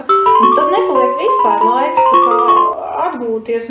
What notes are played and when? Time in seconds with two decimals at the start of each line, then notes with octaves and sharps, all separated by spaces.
0.09 G4 E6
0.26 A4 B5
0.35 C6
0.43 F#4 C#6
0.52 D6
0.61 D5 C#6
0.77 F#4
0.95 C#5 C6
1.12 C#5
1.28 G#4 C6
1.39 B5
1.46 E4 A#5
1.61 F4 B5
1.80 C5
1.97 C5 A#5
2.06 C6
2.14 F4 C#6
2.22 D6
2.31 A4 D#6
2.39 D6
2.48 F4 C#6
2.57 C6